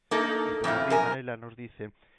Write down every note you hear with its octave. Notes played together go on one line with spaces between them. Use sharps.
A#3 D#4 A4
F2 A#2 E4 F4
F#2 A#4 G#5